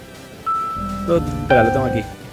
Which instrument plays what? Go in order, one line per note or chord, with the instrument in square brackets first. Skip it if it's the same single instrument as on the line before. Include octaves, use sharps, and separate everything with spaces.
[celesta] E6
[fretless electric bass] E1 [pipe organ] G3
[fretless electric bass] A1 D#2 [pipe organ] C#3 A#3 D4
[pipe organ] G#2 B3 C5 [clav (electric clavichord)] G5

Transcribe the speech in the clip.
Lo- espera, lo tengo aquí.